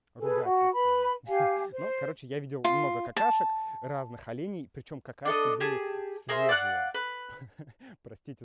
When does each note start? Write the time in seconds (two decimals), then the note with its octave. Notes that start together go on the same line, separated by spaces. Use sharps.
0.21 G#4 A4 B4 G#5
0.44 F#4
0.73 B4 B5
1.28 G4 F5 G#5
1.73 C5
2.64 F4
3.16 A5
5.25 D4 A4 D#5
5.60 G4 G#4 A5
6.29 G#4 A#4 C5 E5
6.49 D5 F5 F#5 F#6
6.94 B4